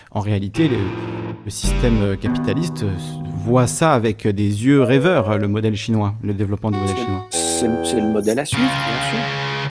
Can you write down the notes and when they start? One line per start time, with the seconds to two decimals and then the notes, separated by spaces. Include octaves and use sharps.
0.56 A2 F3
1.64 F#1 G2 G3
2.26 D#2 B2
4.79 D#5
4.92 B4
5.14 C#5
6.73 F#4
7.34 E2 G5
8.53 C#3 F4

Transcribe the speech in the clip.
En réalité, les, le système euh, capitaliste euh, voit ça avec des yeux rêveurs, le modèle chinois, le développement du modèle chinois. C'est le, modèle à suivre, bien sûr.